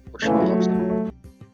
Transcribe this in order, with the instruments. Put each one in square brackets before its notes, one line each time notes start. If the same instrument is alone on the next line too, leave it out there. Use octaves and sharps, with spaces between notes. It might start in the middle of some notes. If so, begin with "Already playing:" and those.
[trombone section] E2 C#3 E3 [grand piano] A3
[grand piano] F#3
A3
F#3
A3
F#3
A3